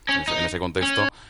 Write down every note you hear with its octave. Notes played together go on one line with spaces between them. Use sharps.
C#4
D#4
C#4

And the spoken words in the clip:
en, ese, en ese contexto